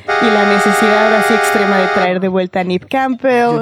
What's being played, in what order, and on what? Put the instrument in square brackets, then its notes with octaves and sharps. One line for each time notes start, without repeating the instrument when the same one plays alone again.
[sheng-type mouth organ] G4 G#4 D#5 F5 F#5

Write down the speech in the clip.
y la necesidad ahora sí extrema de traer de vuelta a Nip Campbell.